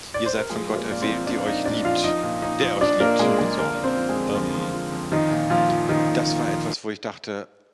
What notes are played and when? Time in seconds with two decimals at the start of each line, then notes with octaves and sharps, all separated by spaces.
0.14 D5
0.26 C5
0.38 A#4
0.50 F3 G#3 G#4
0.69 A#2
0.76 A#3 A#4
0.89 A#2 D5
1.01 C4 C5
1.08 F3
1.27 F3 D4 D5
1.37 F5
1.46 A#2 D#4 D#5
1.65 A#2 D4 D5
1.84 F3 F4 F5
2.04 F3 D#4 D#5
2.23 A#2
2.42 A#2 D#4 D#5
2.62 F3
2.81 F3 D4 D5
3.00 A#2 A#3 A#4
3.19 A#2 G#3 G#4
3.38 F3 G#3 G#4
3.57 D3 A#3 A#4
3.75 F2 D5
3.83 C4 C5
3.96 F3
4.09 G#3 G#4
4.16 F2
4.35 D3 F3 F4
4.54 F2
4.73 F3
4.92 F2
5.12 D#3 F3 D#4
5.31 A#2
5.50 A#2 F3 F4
5.69 F3
5.89 D#3 F3 D#4
6.08 A#2
6.27 A#2
6.47 F3